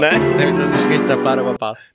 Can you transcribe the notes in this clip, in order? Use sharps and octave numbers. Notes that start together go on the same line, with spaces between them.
D#2 C#3 F3 A3 F4
G4
F#4
E4
D4
B2 G3 B3 D4 F4 G#4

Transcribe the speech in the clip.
Ne? Nemyslel, že řekneš Caplárova pás.